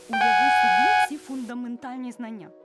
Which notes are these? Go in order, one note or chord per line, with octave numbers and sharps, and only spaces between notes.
G5
F#5 G#5